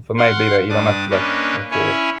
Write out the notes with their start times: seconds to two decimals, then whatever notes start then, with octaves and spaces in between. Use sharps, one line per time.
0.18 F5 F#5 C6
0.70 G2 D4 D6 D#6
1.11 A#3 C#4 D4 B4 C#5 D#5
1.71 C#4 E4 C#5 G#5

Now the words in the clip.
för mig blir det Ida Mettele eh, på,